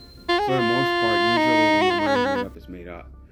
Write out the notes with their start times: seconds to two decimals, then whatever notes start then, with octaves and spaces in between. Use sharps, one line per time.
0.29 F4
0.39 G#4
0.49 F#4
0.59 F4
1.37 D#4
1.82 F#4
1.90 F4
1.99 D#4
2.07 C#4
2.15 B3
2.25 C#4
2.35 B3